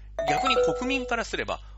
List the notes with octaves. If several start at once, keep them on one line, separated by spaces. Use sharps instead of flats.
E5
F#5
G5
E6
B4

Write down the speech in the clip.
逆に国民からすれば、